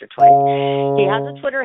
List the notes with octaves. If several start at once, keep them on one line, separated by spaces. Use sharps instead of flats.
C#3 F5